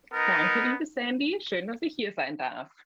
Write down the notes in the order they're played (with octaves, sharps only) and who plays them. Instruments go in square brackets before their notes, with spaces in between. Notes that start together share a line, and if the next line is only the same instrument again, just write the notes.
[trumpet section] B3 D#4 A#4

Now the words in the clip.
Danke, liebe Sandy, schön, dass ich hier sein darf.